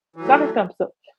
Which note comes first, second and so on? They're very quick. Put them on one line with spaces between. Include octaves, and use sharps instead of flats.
E3 F#3 A3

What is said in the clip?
ça reste comme ça.